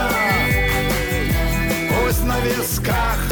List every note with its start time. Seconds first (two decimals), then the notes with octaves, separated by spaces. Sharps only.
0.06 C#7
0.16 B6
0.27 A6 C#7
1.53 D#7
1.60 A6 C#7
1.80 A6 C#7
1.92 G#6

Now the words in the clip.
Пусть на висках